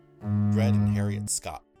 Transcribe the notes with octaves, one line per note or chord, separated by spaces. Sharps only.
G#2